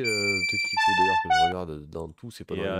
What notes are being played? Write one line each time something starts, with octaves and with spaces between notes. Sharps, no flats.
D7
A5
F#5